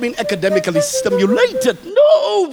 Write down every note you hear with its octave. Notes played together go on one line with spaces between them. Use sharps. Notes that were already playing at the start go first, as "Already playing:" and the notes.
D5
D#5
D5
C5
B4
B4
C5